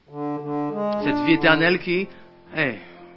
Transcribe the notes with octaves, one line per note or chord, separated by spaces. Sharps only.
D3
D3
G#3
D4
D3